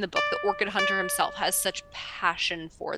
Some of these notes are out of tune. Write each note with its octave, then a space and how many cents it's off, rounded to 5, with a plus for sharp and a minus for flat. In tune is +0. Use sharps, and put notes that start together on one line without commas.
D5 +5
D5 -25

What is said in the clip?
the book, the orchid hunter himself, has such passion for